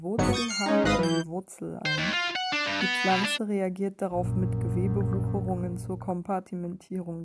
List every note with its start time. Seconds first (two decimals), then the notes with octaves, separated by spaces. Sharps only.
0.18 G1 G#2 F#3 B3 C#7
0.33 C#6 D#6 G6 A6
0.48 F6 C7 C#7
0.66 G#3 C#4 D#4
0.84 G#1 G#2 B4 D#5 F5 D#6
0.99 E3 G6
1.86 C5
1.98 D#2
2.14 F4
2.36 F#5
2.52 D4
2.66 G2
2.81 B3
3.10 B2
3.25 D4
4.13 A#1 F#2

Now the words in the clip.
Wurzelhaare in die Wurzel ein. Die Pflanze reagiert darauf mit Gewebewucherungen zur Kompartimentierung